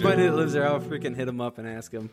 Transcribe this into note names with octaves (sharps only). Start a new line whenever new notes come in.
B2 E3 F3 A#3 F#4 A4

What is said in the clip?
buddy that lives there. I'll freaking hit him up and ask him.